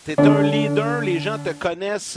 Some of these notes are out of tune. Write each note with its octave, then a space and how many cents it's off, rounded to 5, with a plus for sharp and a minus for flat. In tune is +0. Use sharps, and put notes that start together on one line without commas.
D3 +0 D4 -40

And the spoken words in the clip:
Tu es un leader, les gens te connaissent.